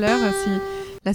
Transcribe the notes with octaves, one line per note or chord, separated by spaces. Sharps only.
G4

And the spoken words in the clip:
l'heure, c'est la